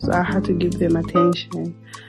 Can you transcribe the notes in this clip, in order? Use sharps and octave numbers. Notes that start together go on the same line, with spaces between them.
D#2 A2 C#4
G#1 G#3 D4
D4 F#4 C#5 D#6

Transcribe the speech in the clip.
so I had to give them attention.